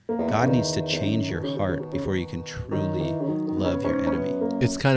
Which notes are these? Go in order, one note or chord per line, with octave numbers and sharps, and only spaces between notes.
A#3
E2
B3
C#3
E2 D#3
E2
F#2
B2
C#3
B2
C#3
B2
C#3
B2
D#3 F#3
F#3
D#3 E3
C#3
D#3 F#3
D#3
B3
C#3 C#4
B3
G#2 C#4
C#4
F#2 B3
A#3